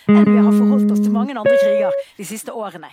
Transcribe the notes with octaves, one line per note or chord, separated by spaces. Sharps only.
G#3
G#3
C#5